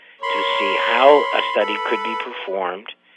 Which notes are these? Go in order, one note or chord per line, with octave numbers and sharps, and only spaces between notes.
A#4 C#5 B5 C6
A4 B4 B5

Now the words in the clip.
to see how a study could be performed.